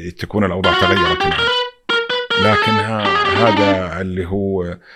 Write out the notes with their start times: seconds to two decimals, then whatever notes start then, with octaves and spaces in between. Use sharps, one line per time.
0.64 F4
0.74 F#4
0.82 F4
0.97 F4
1.06 F#4
1.21 G4
1.39 A#4
1.47 B4
1.90 A#4
2.10 B4
2.31 A#4
2.42 A4
2.52 G#4
2.62 A4
3.06 G4
3.15 G#4
3.25 G4
3.36 G4
3.47 D#4
3.57 D4